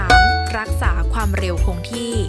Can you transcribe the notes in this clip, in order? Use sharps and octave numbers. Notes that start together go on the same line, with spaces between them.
F#5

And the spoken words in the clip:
3 รักษาความเร็วคงที่